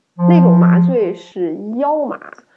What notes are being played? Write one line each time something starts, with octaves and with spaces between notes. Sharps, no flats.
F3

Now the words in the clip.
那种麻醉是腰麻，